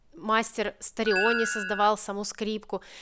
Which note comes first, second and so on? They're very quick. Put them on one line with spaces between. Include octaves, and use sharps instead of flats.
F#6 G#6 E7 F7 F6